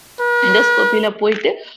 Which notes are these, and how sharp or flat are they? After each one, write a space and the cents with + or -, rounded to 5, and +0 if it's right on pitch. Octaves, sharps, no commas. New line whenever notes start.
B4 -45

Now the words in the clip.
எண்டோஸ்கோப்பியில போயிட்டு